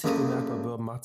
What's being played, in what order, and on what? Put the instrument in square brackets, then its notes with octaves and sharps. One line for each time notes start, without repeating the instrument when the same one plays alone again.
[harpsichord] A#1 F#2 C#3 F#3 A3 D#6